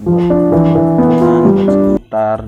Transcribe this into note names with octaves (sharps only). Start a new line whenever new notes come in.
F3
D4
E3
E3
B3
F4
G3
D4